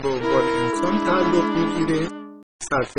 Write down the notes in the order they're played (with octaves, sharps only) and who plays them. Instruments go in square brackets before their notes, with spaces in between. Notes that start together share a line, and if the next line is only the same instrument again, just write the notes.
[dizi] E4 [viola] A#4
[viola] G#3 D4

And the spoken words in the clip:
به عنوان انسان تعلق می‌گیره. صرف